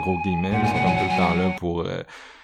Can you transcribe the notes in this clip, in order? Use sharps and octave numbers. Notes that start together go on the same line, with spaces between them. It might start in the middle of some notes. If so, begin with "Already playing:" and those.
Already playing: G#5
G#2 F#5
A#2 G#5
B2 F#5
F#3 G#5
F#5
G#5
F#5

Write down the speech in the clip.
gros guillemets. Ils sont comme tout le temps là pour euh,